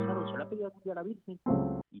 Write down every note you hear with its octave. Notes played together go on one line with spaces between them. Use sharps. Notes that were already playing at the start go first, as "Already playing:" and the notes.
Already playing: A2 G3 A#3
C#2 C#3 F#3 A3 C4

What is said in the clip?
sábado? ¿Se lo ha pedido a la Virgen? y